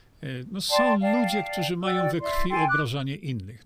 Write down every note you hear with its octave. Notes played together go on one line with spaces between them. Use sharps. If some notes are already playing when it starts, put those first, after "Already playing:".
D5 G5 A5 C6
D5 F5 G5 A5
F#4 D5 G5 E6
E4 D5 C6
A4 G5 G#5 C6
D6 F#6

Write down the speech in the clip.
E, no są ludzie, którzy mają we krwi obrażanie innych.